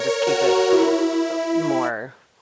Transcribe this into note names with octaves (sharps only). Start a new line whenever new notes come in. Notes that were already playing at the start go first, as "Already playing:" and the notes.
Already playing: A#4 C#5
F#4 A#4
E4